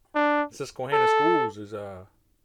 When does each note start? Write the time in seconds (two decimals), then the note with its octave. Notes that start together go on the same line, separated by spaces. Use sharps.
0.15 D4
0.93 A4